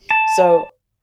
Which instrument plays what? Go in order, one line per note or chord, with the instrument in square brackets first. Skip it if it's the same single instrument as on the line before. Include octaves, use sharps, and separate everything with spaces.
[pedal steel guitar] A5